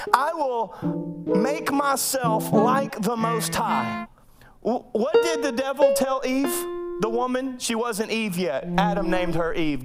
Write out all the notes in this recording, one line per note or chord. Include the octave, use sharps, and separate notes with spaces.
G#4
E3 F3 D4
D#4 A4 B4
E3 C4
D3 F3 A3 D4 C#5
E3
A3 F4
A#4
C#5
F4
F3
E4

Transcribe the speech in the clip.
I will make myself like the Most High. What did the devil tell Eve? The woman, she wasn't Eve yet. Adam named her Eve.